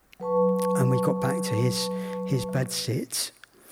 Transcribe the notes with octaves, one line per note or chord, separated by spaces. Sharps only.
F#3 B4 A5 C#6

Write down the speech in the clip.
And we got back to his, his bedsit,